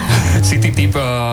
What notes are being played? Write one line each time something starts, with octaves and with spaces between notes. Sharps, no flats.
A#2
F2
A2
G2
A2
G2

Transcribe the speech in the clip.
si ty typ eh,